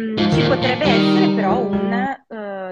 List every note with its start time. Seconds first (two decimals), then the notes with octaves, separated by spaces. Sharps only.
0.18 G#2 F3
0.32 D#3
0.40 A#2
0.46 F3
0.62 A#2
0.85 D#3 G3
1.48 F3
1.51 G3
1.73 G3